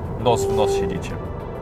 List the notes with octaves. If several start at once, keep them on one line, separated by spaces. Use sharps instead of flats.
G4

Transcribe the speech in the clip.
nos w nos siedzicie.